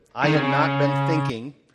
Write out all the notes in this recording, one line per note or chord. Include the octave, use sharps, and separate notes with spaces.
D#3
C#3